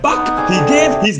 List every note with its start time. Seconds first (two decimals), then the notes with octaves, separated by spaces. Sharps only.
0.07 B3 D#4 F#5
0.36 C4 G#4 D5 D6
0.55 D3
0.69 C3